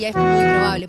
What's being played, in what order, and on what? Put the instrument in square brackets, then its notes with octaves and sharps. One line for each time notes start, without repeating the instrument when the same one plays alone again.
[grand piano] E2 [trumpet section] F#4
[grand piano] E2